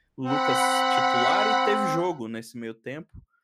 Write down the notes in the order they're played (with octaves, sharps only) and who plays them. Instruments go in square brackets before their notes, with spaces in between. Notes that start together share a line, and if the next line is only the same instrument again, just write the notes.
[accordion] C4 [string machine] F#5 B5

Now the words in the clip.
Lucas titular e teve jogo nesse meio tempo.